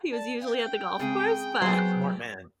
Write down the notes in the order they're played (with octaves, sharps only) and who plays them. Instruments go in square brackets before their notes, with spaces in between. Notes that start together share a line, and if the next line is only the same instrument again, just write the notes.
[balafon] D5 [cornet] A5
[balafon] F5 [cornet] G5
[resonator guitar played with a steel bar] C#3 G#4 [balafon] G#3 C4
[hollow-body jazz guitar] F#3 G#4 [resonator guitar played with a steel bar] B3 C5